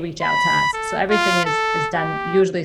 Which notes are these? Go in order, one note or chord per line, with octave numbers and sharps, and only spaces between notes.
B5
A4
F4
A4
G4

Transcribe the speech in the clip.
reach out to us. So everything is, is done usually